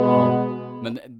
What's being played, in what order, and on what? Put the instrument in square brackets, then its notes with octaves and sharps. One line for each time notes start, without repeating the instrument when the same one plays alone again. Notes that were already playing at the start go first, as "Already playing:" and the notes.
Already playing: [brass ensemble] B2 G#3 B3